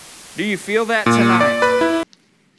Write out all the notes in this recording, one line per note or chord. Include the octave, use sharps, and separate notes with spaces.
A#2
D5
B4
E4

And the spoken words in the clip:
Do you feel that tonight?